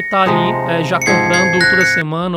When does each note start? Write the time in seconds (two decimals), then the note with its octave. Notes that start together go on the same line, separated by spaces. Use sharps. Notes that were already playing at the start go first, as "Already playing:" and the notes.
Already playing: A#6 C#7
0.26 C3 F3 G#3 D#4
1.02 C#7
1.06 G#2 F3 C4 G#6 C7
1.34 G#6 C7
1.61 F#6 A#6
1.81 C#7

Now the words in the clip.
está ali é, já comprando toda semana